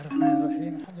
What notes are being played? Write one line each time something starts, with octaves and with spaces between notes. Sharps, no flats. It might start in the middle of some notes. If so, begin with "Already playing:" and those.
C#4
D#4
F5
D4